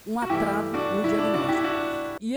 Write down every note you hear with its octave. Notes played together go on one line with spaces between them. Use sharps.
F#4
G2 E3 A3 E4 G4
D4 F#4
E4
D4
D4 F#4
E4 G4
D4 F#4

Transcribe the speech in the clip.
um atraso no diagnóstico. E